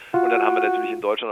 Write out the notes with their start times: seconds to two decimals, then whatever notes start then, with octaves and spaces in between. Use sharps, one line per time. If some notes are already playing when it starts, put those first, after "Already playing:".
0.14 F4 F#4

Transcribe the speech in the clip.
und dann haben wir natürlich in Deutschland